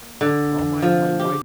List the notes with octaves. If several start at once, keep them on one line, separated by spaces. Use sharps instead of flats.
D3
F3
G4